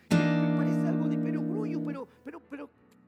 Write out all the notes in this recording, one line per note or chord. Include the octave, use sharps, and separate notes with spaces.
E3 A#3 D4 D#4